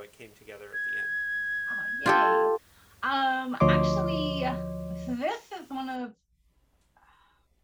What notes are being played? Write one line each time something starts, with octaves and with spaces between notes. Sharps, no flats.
G#6
F4 G4 A4
D2 F3 C#5 D#5 C6 D6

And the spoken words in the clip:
it came together at the end. Oh, yay. Um, actually, this is one of